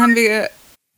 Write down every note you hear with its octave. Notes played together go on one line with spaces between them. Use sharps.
E6
A#6
D7